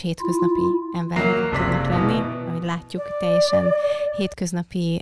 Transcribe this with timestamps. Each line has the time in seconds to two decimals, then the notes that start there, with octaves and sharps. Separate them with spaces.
0.20 E4 F4
1.16 F#3 A#3 C7
1.51 F#1 C3 D5 B6
1.92 B2 E3
2.97 D5